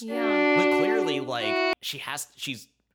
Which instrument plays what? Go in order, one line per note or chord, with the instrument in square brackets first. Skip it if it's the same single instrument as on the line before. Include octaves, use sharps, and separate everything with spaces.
[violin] D4 [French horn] F#4
[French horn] E4 [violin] F#4